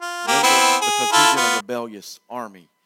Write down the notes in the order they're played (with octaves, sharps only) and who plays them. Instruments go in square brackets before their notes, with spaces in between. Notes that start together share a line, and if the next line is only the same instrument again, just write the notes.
[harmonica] F4
A#3 G4
B3 C4 E4
G#4
E4 F4 A4
B3 F4